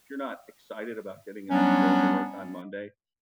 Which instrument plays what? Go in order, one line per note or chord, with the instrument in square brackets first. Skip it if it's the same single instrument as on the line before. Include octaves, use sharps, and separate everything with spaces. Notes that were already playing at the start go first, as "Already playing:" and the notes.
[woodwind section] F#3 G3 B3 C#4 D4